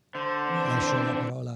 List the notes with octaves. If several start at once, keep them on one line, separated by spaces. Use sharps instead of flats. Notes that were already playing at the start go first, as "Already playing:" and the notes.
D3 C5
E3 C4 D4